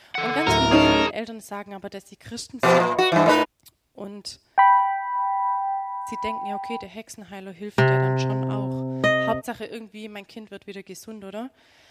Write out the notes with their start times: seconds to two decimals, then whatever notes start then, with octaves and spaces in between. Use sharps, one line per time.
0.15 A4 F#5
0.47 D1 E4 A#4
0.72 C#4 D#4 G#4 A5
2.63 B2 F3 B3
2.80 A#2
2.99 F#4
3.12 G2 E3
3.26 A2 D#4 B4
4.58 G5 B5
7.78 C3
9.04 D#5